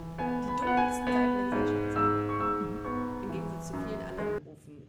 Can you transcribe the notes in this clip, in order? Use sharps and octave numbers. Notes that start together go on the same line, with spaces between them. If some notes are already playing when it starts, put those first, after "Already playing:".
Already playing: E3
B3 G#5
B5
B3 F#5
G#5
B3 B5
G#2
G#2 E6
C#6
G#2 E6
B3 C#6
E3
F#2
G#3